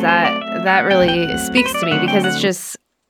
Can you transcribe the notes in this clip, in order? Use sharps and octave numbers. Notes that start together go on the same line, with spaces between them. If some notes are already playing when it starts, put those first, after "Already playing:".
Already playing: F#3 A3 C4
C5
D5
E5
F#5
F#3 A3 C4 G5
G5
F#5
B4
C5
D5
E5
D3 F#3 A3 C4 F#5
G5
F#5